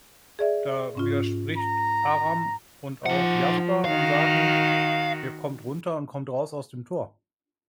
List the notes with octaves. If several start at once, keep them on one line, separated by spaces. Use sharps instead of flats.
G#4 D5 E5
G#2 C#4 F4
A#5
F3 D#4 F#5
D#3 F#4 F5